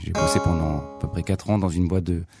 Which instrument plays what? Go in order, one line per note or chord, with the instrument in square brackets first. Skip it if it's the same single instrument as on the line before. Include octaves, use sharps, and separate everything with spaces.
[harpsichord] G#3 C#4